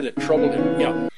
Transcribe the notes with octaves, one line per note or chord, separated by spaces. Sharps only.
C#3 G#4
C#3 B3 B4
E3 C#4 C#5
C#3 B3 B4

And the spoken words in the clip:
that troubled him. Yeah,